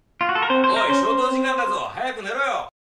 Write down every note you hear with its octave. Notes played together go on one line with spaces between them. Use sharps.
F4
F#4
A4
A#4
C4 C5
C5
A#4
C#4 C5
C4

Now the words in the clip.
おい消灯時間だぞ。早く寝ろよ。